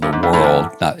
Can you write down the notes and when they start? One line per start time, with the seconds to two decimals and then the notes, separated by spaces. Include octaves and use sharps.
0.02 G2
0.13 G#2
0.23 F2
0.33 A2
0.43 E2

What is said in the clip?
the world, not